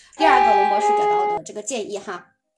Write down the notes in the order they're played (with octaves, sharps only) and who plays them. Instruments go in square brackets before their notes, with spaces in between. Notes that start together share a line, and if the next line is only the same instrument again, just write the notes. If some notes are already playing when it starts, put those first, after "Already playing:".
[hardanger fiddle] G4 G#5
G#4